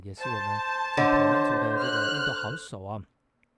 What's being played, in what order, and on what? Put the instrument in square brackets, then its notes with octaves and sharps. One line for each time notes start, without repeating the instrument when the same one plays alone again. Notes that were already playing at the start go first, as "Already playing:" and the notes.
[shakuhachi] C5 [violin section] A5
[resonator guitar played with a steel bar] D3 [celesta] C#5 D#5 F#5
[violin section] F6 F#6